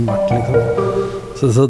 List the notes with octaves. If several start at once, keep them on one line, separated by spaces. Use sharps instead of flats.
G3 D5
A#2 F#5
A#2 A#4
G3 G4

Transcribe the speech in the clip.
den vært, liksom? Så, så